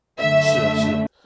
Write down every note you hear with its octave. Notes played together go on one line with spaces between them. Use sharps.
F#2 D3 A3 E5